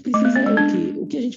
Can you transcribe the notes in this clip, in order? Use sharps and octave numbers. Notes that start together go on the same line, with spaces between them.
A3
B3
C#4
G#3
D4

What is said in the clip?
precisa o quê? O que a gente